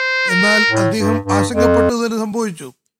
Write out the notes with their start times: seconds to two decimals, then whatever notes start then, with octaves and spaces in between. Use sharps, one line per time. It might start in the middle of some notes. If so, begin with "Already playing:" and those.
Already playing: C5
0.29 A#4
0.70 A2
0.98 G2
1.25 G2
1.53 F2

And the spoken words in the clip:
എന്നാൽ അദ്ദേഹം ആശങ്കപ്പെട്ടു തന്നെ സംഭവിച്ചു.